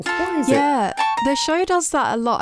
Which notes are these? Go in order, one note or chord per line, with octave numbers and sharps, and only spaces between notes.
F4 A4
G5
G5 A5 C#6
A#5